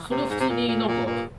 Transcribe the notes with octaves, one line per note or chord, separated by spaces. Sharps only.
C3
G#2
C3
A#2
A#2
A#2
A#2